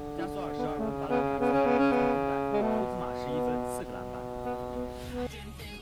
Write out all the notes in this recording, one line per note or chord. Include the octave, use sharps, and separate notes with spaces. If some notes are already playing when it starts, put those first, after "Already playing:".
Already playing: D3
E4
B3
C#3 A3
C#3 B3
C#3 B3
C#4
B3
C#4
B3
G#3
B2 A3
B3
B2
B3
B3
B3